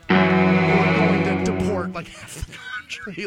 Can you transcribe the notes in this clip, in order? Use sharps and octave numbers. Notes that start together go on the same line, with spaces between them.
F#2 E3 F#3